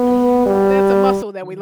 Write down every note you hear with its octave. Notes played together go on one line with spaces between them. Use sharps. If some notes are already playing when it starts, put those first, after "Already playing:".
Already playing: B3
G3